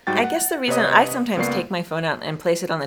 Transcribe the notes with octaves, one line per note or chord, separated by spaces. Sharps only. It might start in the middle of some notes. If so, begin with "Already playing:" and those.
G#2 G3 F#4 G5 A6
F#5
C3 B4 C#5 D#5 D#6
C#2 A#3 B3 D5 C#6 C7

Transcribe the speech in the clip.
I guess the reason I sometimes take my phone out and place it on the